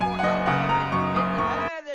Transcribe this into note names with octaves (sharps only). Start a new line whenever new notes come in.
F#2 G#5
F#5
F#1 D#5
C#3 F#5
F#1 A#5
F#2 C#6
F#1 D#6
F#1 C#6